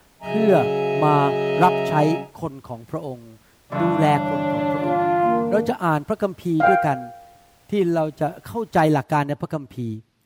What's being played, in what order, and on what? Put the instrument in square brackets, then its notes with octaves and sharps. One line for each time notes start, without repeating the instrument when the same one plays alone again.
[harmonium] C#3 F#3 D#5 E5 G#5 A#5
[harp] G2 D3 E3 [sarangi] D4
[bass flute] C#5
[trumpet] F4
[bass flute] A#3
[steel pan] F5 G5